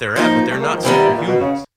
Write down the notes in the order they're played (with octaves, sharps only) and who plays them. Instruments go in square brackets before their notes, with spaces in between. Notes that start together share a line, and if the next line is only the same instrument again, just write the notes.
[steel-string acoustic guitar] F3 A#3 D#4
[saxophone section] G3 A3
G#3 A#3
D#3 F3
[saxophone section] C3 [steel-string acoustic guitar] D#3 G3 B3 E4 G4
[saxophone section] A#2
A#2
B2
C#3